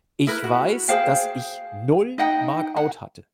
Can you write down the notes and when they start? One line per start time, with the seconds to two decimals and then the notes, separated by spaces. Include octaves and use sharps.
0.27 E4 A#4 B4
0.44 F#4
0.88 G#4 C5 F5 G5
2.18 D#4 D#5 F#5 G5
2.76 F#5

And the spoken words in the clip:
ich weiß, dass ich null Markout hatte.